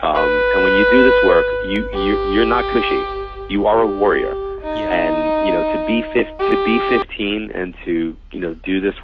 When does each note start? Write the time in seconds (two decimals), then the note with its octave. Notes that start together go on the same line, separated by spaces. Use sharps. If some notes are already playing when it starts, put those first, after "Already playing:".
0.15 B4
1.93 G4
3.72 G4
4.61 D#4
6.39 G4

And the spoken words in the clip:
Um, and when you do this work, you you're, you're not cushy. You are a warrior. yeah. And you know, to be fif- to be 15 and to you know do this